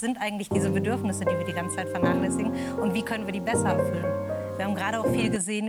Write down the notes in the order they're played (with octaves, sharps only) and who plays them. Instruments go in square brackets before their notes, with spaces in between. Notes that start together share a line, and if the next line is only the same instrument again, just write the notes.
[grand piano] G2 D#3 G3 C4
C5
F2 C3 F3 A#3 C#4
A#4
G2 D#3 A#3 A#4
C#5
C5
C#5
D#5
C2 A#2 F3 A#3 C#4 C5